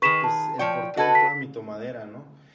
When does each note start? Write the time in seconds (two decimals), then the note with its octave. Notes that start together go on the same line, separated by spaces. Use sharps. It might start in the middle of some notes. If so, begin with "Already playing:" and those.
0.02 D#3 G#4 B4 C#6 B6 E7
0.24 A5
0.59 F3 C#5 D5 G5
0.97 F#4 A4 B4 D#5 A5 G#6
1.15 B6